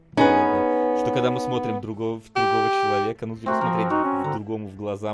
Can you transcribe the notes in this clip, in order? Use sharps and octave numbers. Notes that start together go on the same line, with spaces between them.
B3 C#4 D#4 G#4 B4
G4
A3 C4 F#4 A#4
F3 A#4
D#4 F#4
C#4
D3 A#5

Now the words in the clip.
Да-да-да. Что когда мы смотрим другого, в другого человека, ну, типа, смотреть в другому в глаза,